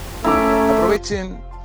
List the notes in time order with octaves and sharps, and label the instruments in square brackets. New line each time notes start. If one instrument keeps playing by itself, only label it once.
[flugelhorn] A3 [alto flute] C#4 [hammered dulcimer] E4 A#5 D6 [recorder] E5